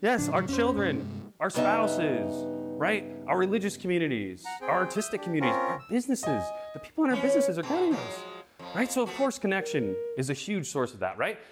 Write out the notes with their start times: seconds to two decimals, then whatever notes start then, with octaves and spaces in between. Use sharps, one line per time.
0.18 A2 C#3 F3 D4
0.34 F#3
0.49 F2 C#4 C5
0.77 G2 C3 G#3
1.54 G2 C#3 B3 D#4 E5
4.45 F#5 A#5
4.61 C4 G#4 G5
4.96 E5 D#6 G6
5.16 D4 G4
5.40 C4 C#4 F4 A#4
5.79 E6
6.23 D#5 G#5
7.10 E3 C#4 C#5
7.63 G#2 B2 C4
7.91 F3 F#3 G#3
8.59 F2 F3
9.06 F3 A3 F#4
9.59 A#4